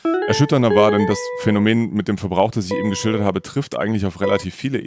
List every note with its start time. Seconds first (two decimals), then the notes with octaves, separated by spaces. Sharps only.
0.05 E4
0.14 F#4
0.22 G#4
0.30 A4
0.70 G#4
0.89 G#4
1.00 A4
1.11 B4
2.71 B4
4.24 B4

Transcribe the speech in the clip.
erschütternder war, denn das Phänomen mit dem Verbrauch, das ich eben geschildert habe, trifft eigentlich auf relativ viele mhm.